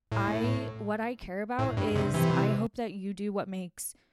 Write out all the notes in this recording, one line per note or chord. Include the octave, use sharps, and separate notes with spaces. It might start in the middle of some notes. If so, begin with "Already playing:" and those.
A2
A2
G2
G2 C3
C3 E3